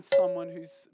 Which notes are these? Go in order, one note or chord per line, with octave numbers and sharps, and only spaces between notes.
C#5